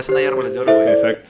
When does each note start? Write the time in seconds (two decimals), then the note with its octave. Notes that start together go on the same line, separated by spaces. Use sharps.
0.09 G4 C5
0.67 E4 A4 C5 E5
0.87 D5